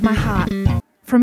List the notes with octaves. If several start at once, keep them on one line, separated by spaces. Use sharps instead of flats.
G#3
F1 G#2 D3
A1 G2 C3
G3 A3
F2 A#2